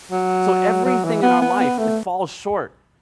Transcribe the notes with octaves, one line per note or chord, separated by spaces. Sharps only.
F#3
F#3
E3
B3
B3
B3
A3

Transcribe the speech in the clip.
So everything in our life, it falls short.